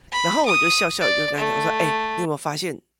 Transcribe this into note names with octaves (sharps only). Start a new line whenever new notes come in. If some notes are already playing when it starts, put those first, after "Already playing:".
B5
D#6
D5
A3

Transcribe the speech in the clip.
然后我就笑笑，就跟他讲说：“哎，你有没有发现